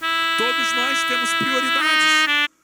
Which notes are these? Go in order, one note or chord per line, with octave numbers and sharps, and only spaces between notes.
E4
D#4
D4